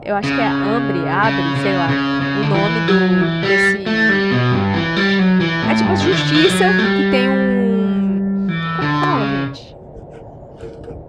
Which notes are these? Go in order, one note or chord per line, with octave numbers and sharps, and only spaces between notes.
C#3
C#3
C#3
C#3
C#3
D3
E3
F#3
E3
G3
A3
G3
B2
G2
E3
G3
F#3
E3
A2
G2
D3
E3
D3
E3
G3
F#3
A3
G3
E3
D3
C#3